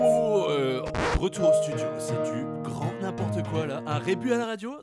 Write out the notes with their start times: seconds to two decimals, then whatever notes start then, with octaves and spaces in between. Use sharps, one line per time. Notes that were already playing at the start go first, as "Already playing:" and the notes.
Already playing: D#3 G#3
1.35 D#3 G#3
1.72 A#2 D#3
2.08 A#2 D#3
2.82 A#2
3.18 G#2
3.45 G#2
3.55 A#2
3.91 A#2